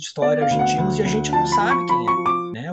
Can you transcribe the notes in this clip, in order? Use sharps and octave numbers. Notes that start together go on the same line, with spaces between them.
B3 D5
F5
D2
F#5
D2
D2
F3 A5
B5
F3
C#6
F3 B5
C#6
F3
D6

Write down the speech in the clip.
de história argentinos e a gente não sabe quem é, né?